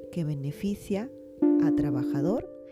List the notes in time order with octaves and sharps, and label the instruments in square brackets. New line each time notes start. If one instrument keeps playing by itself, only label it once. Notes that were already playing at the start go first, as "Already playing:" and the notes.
[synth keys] D4 F4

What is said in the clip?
que beneficia a trabajador